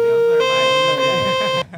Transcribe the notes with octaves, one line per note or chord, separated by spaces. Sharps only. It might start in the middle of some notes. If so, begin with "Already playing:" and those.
Already playing: A#4
C5
C5